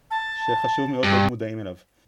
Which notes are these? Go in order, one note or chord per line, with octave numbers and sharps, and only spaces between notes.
A5
G2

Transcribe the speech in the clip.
שחשוב מאוד להיות מודעים אליו.